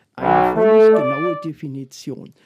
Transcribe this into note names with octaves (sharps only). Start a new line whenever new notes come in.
B1
A3
D5